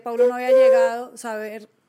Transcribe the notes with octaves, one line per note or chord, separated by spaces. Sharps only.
B4
C5